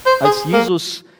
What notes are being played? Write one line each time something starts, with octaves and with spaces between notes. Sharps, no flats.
C5
G#4
A#3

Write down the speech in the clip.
als Jesus